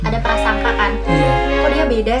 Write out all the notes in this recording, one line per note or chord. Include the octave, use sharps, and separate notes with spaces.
C#4 D#4 G4 D#5
A#4
C#4 F4 G#4 C5
C#4 C#5